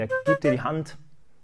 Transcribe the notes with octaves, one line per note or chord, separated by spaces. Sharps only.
C5
C#5
D5